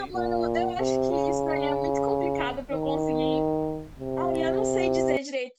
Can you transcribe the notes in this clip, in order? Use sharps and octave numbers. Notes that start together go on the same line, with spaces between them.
A#2
C3
C#3
D#3
C3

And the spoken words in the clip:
mano, eu acho que isso daí é muito complicado pra eu conseguir. Ai, eu não sei dizer direito.